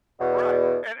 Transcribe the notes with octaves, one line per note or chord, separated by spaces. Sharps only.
E2 B2